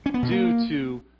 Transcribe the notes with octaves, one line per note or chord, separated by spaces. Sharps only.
C#4
B3
B2
A#3